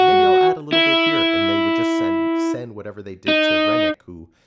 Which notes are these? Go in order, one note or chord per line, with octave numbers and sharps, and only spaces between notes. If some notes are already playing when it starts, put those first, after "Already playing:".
Already playing: F#4
E4
D#4